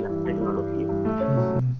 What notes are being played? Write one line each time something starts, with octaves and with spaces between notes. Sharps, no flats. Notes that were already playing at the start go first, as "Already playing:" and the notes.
Already playing: G2 G3
E3
G2
G3
G2
E3
G2
A3
C#4
F#3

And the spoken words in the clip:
la tecnología.